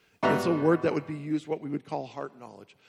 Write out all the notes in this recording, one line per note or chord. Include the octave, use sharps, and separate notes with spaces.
G#2 G3 B3 F#4 E5 A#5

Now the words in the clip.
It's a word that would be used what we would call heart knowledge.